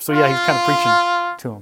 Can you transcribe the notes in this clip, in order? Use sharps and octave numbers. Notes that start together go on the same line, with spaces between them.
F4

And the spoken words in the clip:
So, yeah, he's kind of preaching to them.